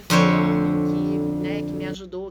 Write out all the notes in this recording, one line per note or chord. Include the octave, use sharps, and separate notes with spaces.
F2 D3 C5 C#5